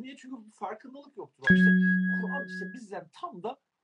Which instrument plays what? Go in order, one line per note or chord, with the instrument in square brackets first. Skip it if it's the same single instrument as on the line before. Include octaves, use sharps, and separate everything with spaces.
[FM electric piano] F#3 G#6